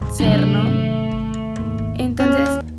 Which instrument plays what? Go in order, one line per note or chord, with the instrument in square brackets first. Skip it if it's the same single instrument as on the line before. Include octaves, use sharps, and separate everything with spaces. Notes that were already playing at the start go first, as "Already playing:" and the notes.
[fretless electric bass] C3 F#3 D4 [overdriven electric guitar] A3
[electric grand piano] C#4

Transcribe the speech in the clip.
ser, ¿no? Entonces,